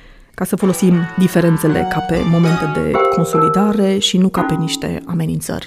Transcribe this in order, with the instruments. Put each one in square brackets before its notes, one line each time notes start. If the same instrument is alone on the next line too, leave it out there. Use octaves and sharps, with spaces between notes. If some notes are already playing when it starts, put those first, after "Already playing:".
[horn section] B2 E3 G3
A2 F#4 C#5
D3 G3
[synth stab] F#3 [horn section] A#3 F#5
[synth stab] B1 D6 [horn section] E3 F3 D5
[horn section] C#4 [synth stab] F#4 D#5 D#6
[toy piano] F4 G4 A#4 C5 F5 G5
A#4 A5
C#4 D#4 F4 F#4 A4